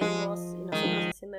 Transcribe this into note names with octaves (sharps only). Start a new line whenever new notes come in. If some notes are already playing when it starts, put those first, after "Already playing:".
F3 G#3
D#3 G#3
F3